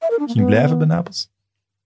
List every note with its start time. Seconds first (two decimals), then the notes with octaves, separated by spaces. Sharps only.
0.02 E5
0.10 A#4
0.19 D4
0.28 A#3
0.36 B3